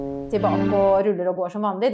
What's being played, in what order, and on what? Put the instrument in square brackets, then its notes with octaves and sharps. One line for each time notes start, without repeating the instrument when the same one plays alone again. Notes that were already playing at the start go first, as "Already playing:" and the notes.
Already playing: [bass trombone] C#3
[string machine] A2 G3 D4 G4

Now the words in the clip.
tilbake og ruller og går som vanlig.